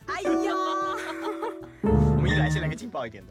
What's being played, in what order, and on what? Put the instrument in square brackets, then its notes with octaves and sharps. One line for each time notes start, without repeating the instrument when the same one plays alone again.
[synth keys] E4 F#4 D5
[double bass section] D2 A#2 [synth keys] G#3 A#3 A4
[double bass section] D#3 [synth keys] A6 A#6